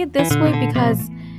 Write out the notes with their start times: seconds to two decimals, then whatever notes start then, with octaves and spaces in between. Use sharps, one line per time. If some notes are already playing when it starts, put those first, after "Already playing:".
0.19 E3
0.30 A#2 D3
0.46 C3
0.53 D3
0.76 C3 F3